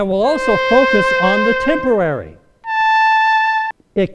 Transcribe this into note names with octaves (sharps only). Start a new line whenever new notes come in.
C5
A5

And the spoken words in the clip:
it will also focus on the temporary. It